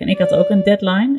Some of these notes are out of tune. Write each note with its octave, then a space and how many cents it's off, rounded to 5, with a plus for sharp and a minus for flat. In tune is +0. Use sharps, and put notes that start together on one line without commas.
D5 -15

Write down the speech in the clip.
En ik had ook een deadline.